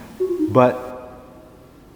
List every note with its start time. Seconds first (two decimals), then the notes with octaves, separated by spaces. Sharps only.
0.20 F#4
0.29 F4
0.39 D#4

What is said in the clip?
but,